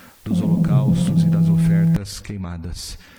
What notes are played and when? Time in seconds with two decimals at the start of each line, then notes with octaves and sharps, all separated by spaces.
0.31 F3
0.44 E3
0.57 E3
0.70 C3
0.88 E3
0.96 F3
1.08 E3